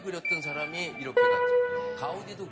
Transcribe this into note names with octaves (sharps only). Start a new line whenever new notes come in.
D7
B4